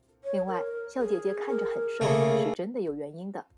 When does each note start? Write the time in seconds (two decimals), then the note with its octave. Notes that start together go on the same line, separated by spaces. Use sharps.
0.24 C#5
0.48 A#4
0.98 G#4
1.47 A#4
2.01 C#3 A3 A#3 G#4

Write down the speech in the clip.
另外，笑姐姐看着很瘦，是真的有原因的。